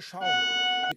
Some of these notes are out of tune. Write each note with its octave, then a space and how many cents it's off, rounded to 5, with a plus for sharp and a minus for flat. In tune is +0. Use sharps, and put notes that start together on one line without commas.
F#5 -10